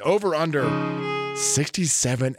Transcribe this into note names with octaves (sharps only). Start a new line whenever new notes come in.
C#3 F3 D#4
G#4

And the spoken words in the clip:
over under 67